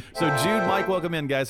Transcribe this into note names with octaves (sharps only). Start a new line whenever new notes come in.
A#2 A#3 A4 C5 E5 G5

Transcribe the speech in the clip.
So, Jude, Mike, welcome in, guys.